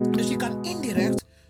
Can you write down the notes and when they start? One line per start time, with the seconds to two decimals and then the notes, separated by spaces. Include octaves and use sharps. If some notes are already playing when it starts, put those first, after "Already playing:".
Already playing: B2 G#3 B3
0.95 B2 G#3 C4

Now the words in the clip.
Dus je kan indirect